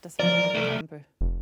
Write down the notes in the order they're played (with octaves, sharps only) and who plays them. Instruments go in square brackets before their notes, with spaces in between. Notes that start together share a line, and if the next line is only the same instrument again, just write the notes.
[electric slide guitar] F3 D5 [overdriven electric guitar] A#4
[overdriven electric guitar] C2 [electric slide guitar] A3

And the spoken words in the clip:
Das wäre meine rote Ampel.